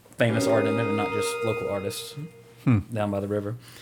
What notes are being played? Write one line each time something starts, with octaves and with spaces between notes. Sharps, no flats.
C#4 G4 A#4 B4 F5 D#6